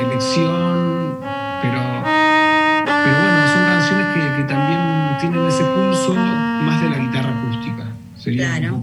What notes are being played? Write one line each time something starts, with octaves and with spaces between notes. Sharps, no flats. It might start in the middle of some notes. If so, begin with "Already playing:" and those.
Already playing: C4
C#4
D#4
D4
C#4
C4
A#3
A#3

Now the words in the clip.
elección, pero pero bueno, son canciones que, también tienen ese pulso más de la guitarra acústica. Sería un